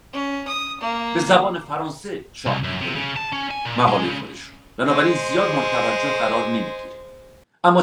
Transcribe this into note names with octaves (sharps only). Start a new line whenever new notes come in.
C#4
D#6
A#3
C2
F#2
C3
C#3
A5
C#4
G#5
A#2
G#3
C#3
G#3 C5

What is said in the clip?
به زبان فرانسه چاپ می‌کنه مقاله خودش رو. بنابراین زیاد مرتوجه قرار نمی‌گیره. اما